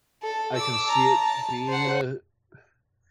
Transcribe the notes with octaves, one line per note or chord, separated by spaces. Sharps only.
A4
D6 E6
A5 A#5
A5
C5 F#5